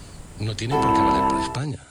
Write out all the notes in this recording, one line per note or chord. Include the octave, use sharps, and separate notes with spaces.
C2 E4 F#4 A4 A5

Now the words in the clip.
No tiene por qué valer para España.